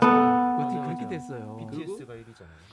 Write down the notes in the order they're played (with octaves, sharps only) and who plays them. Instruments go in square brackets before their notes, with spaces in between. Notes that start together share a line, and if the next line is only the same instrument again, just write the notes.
[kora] B3 A4